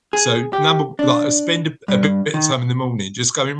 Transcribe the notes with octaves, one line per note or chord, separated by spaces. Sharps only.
G#4
G4
D4
G2
D#3